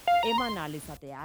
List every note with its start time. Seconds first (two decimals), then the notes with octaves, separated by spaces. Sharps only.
0.07 F5
0.23 A#5
0.38 C6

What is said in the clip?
eman alizatea.